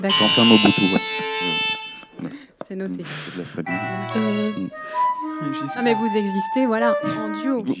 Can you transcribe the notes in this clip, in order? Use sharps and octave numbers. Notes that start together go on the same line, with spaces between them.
A4 C6
A#2 E4 F#4 G5 B6 E7
C#5
D#5
B5
D#4
G5
A5
D5
D#4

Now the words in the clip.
Quentin Mobutu, ouais. Je- c'est noté. C'est de la famille. Merci. Euh, Mm. Non, mais vous existez, voilà, en duo.